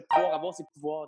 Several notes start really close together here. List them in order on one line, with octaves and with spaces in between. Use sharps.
A#5 G5 D#5